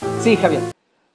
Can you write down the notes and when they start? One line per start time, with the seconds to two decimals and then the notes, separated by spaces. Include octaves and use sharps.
0.02 A2 E3 G4
0.17 F#4
0.32 A2 E3 F#4
0.42 F#4
0.52 F4